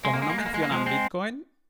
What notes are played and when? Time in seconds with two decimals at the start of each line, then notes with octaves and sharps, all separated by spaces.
0.05 G#3
0.14 A#3
0.22 G#3
0.30 A#3
0.39 G#3
0.46 A#3
0.54 G#3
0.63 A#3
0.71 F3 G#3
0.86 G#3 C4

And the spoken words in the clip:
como no mencionan Bitcoin,